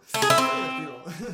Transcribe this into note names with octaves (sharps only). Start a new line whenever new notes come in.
A3
G#4
E4
C4